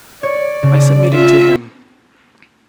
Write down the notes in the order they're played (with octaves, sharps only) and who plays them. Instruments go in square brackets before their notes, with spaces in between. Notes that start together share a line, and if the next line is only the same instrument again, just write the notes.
[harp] C#5 [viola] D5
[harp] C#3
[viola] F4 E5